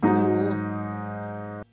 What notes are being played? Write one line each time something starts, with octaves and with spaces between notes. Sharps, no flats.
G#2 F#3 D#4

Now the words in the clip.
ghoul